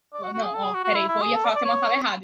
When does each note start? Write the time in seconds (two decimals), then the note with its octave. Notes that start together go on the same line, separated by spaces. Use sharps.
0.13 D5
0.23 F#4
0.33 F#4
0.44 G#4
0.54 A4
0.63 G#4
0.74 F#4
0.84 F#4
0.95 E4
1.08 E4
1.22 G#4
1.35 A4
1.45 D5
1.50 E5
1.55 D5
1.65 C#5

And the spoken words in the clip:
não, ó, peraí, vou ia falar tem uma fala errada.